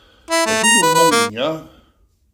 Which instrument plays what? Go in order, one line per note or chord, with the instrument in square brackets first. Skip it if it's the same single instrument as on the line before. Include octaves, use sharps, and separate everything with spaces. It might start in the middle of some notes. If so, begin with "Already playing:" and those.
[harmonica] E4
A3
A#5
B4
B4
A#3